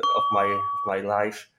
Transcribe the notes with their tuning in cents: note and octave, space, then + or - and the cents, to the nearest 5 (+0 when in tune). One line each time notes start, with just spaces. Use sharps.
C#6 +40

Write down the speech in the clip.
of my of my life.